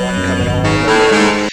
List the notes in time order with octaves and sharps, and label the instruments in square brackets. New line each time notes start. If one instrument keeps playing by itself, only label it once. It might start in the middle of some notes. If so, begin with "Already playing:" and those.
Already playing: [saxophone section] B2 [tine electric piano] F#3
[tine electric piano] F#2
G#1
[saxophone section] C#3 [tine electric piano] D#4
[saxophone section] A2 [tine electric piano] A4
[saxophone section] G#2 [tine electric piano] G#3